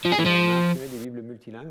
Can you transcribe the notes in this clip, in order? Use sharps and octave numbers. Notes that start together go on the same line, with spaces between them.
F3
G#4
E3
F3